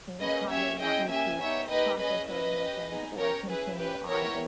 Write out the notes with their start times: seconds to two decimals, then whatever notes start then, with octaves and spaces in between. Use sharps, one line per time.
0.21 A#3 C#4 G#4 B4 D#5
0.50 C#4 G4 C#5 E5
0.80 C#4 E4 G#4 D#5 G5
1.10 A#3 C#4 G4 E5 G#5
1.40 B3 D#4 G4 C#5 E5
1.69 A#3 D#4 G4 B4 D#5
1.99 C#4 G#4 B4 D#5
2.29 A#3 C#4 E4 B4 D#5
2.59 C#4 G4
2.89 B3 D#4 G#4
3.18 C#4 G4 A#4 C#5
3.48 C#4 E4 G#4 B4
3.78 C#4 G4 B4
4.08 B3 E4 G4 A#4 C#5